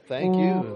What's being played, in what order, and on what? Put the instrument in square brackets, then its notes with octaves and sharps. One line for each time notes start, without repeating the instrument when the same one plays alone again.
[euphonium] F#3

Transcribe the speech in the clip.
Thank you.